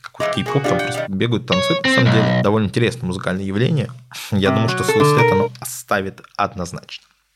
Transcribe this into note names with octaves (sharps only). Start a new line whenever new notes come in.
E3 F3 G#3 D6
G4
A#3 F#4 G#4 C#6
G3 A#3 B3 D4 F4 G4
F#5 G5
D#3 F3 G3
C#5
C4
B1
C3
F#3
A4
D3
A#4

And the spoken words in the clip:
какой-то кей-поп, там просто бегают, танцуют. На самом деле, довольно интересное музыкальное явление. Я думаю, что свой след оно оставит однозначно.